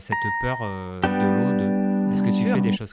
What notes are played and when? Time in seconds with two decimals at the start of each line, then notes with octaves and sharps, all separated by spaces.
0.12 A#5
1.04 G3 B3 D4 G4